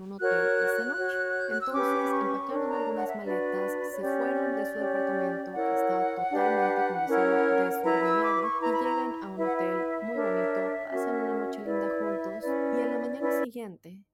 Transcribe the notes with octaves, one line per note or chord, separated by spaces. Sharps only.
F#4 A#4 C#5 F#6
F#4 C#5
G6
F#6
E6
C#4 G4 B4 D6
B5
C#6
D4 A#4 C#5
A#5
F#5
E5
D4 F#4 B4 D5
C#5
C#4 G4 C#5 D5
C#4 G4 C#5
E4 A#4 C#5 F#5
D4 G4 B4
C#4 E4 A#4 C#5
E4 B4 A#5
E6
D6
C#6
E4 B4 A#5
B5
A#5
E4 B4 E5
F#5
E5
D4 A#4 C#5
C#4 F#4 A#4
E4 B4 D5
E5
C#4 E4 B4 D5
C#4 E4 B4 D5